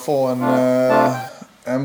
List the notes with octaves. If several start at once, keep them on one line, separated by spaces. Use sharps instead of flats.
A3 D4 F4
A3 D4 F4 A5
G5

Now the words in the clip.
få en, en